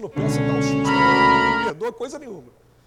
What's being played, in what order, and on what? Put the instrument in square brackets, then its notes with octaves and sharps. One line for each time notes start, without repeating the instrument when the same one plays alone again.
[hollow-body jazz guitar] C#2 B2 D3 [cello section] C#4
[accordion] D2 B5 [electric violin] A#4